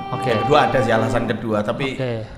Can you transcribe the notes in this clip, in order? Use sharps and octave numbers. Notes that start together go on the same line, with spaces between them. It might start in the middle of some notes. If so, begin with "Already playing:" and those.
Already playing: G4
G2
A#2
A#2
C3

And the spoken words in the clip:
Oke. Yang kedua ada sih alasan kedua, tapi Oke.